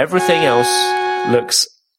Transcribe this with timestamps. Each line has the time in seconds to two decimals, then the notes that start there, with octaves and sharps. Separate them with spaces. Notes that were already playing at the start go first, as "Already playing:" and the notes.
0.14 F#4 G#5